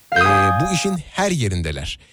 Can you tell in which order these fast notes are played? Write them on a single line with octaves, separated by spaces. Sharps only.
F5 G6 D#6 G#5 D5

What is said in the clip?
e, bu işin her yerindeler.